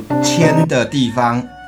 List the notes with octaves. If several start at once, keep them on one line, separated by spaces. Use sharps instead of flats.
C3 D4
C3 D#4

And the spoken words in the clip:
迁的地方，